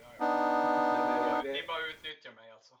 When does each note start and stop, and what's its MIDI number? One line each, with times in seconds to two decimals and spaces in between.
0.20 1.40 59
0.20 1.40 62
0.20 1.40 63